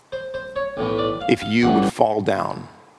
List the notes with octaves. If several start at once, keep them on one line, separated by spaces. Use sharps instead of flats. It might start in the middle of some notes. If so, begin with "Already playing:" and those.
C5
C5
C#5
B1 A2 E3
D5
F5
F5
A1 G2 E3 F#5